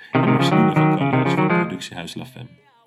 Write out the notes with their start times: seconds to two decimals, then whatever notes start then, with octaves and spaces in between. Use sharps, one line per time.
0.15 C3 D#3
0.23 F3
0.27 C3 D#3
0.39 C#3 F3
0.52 D#3 F#3
0.76 D#3 F#3
1.01 C#3
1.13 C3 D#3
1.25 C#3 F3
1.38 D#3 F#3
1.50 F3 G#3